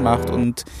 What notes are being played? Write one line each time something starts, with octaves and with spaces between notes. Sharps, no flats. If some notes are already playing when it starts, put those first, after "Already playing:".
Already playing: E1 E2 B2 G3 B4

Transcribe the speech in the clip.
macht. Und